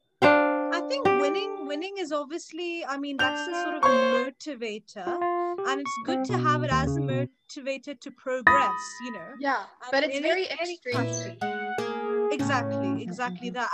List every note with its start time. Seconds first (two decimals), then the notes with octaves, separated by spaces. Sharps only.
0.22 D4 C5 F5 G5
1.05 G4
3.19 D4 G6 F7
3.51 F4
3.83 C5 C#5 C6 C#6
5.07 F4
5.21 F4
5.58 G4
5.86 C#6
6.08 C4
6.29 B2
6.71 D#2
6.87 C#3
7.09 B2
8.47 B5 D#6 A6 A#6
10.92 A#2 E4 B4
11.41 G#3 F#5
11.78 A#3 G#4
12.39 A2 C#3 C#4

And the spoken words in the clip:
I think winning winning is obviously I mean that's the sort of motivator and it's good Mm-hmm. to have it as a motivator to progress, you know. Yeah, And but it's very any extrinsic. classroom. Exactly, exactly that.